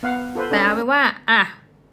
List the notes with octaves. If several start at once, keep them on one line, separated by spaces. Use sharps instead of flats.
B3 F5 F#5
F4 A4 B4 C5
C#4 D4 A4